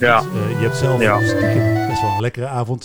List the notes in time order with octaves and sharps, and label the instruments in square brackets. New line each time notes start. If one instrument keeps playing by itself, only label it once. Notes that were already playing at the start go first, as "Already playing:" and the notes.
[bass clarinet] D3 [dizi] F#4
[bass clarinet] F#3
[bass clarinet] E3 [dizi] G4
[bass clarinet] D3 [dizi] B4
[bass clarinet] C3
B2
G2
[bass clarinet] A2 [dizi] D5
[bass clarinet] G2 [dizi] C5
[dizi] D5
[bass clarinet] A2 [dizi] E5
[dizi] E5
F#5
A5